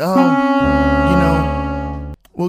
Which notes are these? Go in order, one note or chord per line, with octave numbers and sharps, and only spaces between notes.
C4 C#4 G#5
D2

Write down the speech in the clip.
oh, you know, we'll